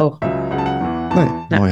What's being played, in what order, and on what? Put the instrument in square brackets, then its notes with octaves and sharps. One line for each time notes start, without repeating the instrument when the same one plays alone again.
[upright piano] C#2 C#3 F#3 E5
C#2 C#3 F#3 F#5
A5
F#5
E2 E3
E2 E3 A5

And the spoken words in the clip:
ogen. Nee, mooi